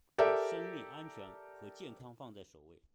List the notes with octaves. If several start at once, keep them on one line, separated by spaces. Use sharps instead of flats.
G4 A4 A#4 D5 E5